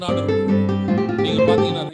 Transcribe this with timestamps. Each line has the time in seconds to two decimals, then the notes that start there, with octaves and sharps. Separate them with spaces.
0.08 G2 G3 C4 D5
0.28 A4
0.48 G2 G3 C4 A4
0.69 G4
0.88 A2 F3 C4 F4
0.98 G4
1.09 F4
1.18 G4
1.27 A2 F3 C4 A4
1.38 C5
1.48 A4
1.58 G4
1.68 D3 F3